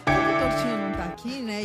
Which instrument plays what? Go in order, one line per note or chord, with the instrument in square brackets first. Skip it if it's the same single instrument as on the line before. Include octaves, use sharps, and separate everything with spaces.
[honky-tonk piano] D3 E4 G5 D6 G#6 C#7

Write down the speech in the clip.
Como o Tortinho não tá aqui, né?